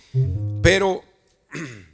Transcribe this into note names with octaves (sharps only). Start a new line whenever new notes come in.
C3
F#2
G#2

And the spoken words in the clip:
Pero